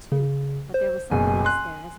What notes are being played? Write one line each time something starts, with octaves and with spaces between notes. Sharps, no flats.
C#3
C5
F#1 B2 G#5
C6 F#6